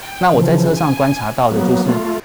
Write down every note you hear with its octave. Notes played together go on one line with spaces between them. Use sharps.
G5
C#3 E3 F3
G#5
F#3 A#3 B3
A3 F4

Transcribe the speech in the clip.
那我在车上观察到的就是。